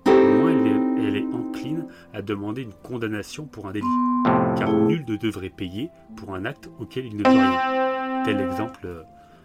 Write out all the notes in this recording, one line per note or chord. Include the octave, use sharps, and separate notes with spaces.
C4 D#4 E4 G4 A4 C#5
B3 C6
F2 A2 C3
A3 E4 G#4
C4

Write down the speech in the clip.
moins elle est, encline à demander une condamnation pour un délit, car nul ne devrait payer pour un acte auquel il ne peut rien. Tel l'exemple